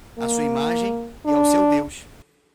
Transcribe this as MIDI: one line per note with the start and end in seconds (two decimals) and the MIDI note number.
0.19 1.12 58
1.26 1.83 62